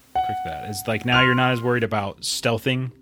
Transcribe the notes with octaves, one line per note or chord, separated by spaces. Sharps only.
F#5
C6 F6 F7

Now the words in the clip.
quick that. It's like now you're not as worried about stealthing.